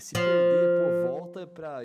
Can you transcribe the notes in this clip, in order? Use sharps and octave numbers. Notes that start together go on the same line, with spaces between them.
F3